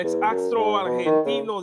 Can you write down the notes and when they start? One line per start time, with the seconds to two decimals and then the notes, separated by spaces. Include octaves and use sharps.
0.04 E2
0.30 F#2
0.57 G#2
0.85 B2
1.05 D#3
1.25 C#3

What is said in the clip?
ex astro argentino